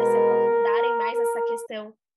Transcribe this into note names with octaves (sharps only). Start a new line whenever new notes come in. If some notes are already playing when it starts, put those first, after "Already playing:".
Already playing: B2 G#3 B3 A#4
A#4